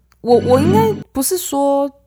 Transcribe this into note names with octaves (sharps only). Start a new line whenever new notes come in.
G2 D3 D#3 G#3 B3 F#6